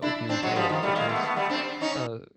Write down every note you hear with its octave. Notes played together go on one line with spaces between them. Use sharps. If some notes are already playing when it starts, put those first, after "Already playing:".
D4 E4
C4 D4
F#3 G#3
F3 G3
D#3
G3 A3
G#3 A#3
A3 B3
A3 B3
G3 A3
C4 D4
C#4 D#4